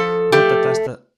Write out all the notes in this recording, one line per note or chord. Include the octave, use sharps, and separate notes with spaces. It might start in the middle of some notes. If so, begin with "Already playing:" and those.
Already playing: F3 A4
A3 G4